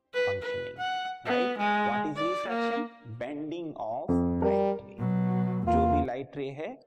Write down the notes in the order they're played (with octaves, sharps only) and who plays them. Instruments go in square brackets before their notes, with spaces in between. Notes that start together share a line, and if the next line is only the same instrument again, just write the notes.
[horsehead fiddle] B4
B4
F#5
B3
G#3
D5
A#3
[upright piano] F2
[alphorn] G3 [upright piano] A#4
[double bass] B2 F#3
[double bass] E2 A#3 [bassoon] F4